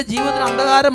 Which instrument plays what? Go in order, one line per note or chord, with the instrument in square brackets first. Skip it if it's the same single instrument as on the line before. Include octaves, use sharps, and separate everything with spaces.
[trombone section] C3 A3 C4 [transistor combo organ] G4 [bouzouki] G#4
[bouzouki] G3 B3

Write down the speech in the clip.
ജീവിതത്തിന് അന്ധകാരം